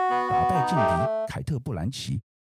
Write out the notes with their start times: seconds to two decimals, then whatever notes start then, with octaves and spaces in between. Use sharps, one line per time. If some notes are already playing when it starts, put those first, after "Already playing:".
Already playing: F#4
0.10 B3
0.32 B3
0.54 D#4
0.75 A3 G4
0.98 A3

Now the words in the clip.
打败劲敌凯特·布兰奇，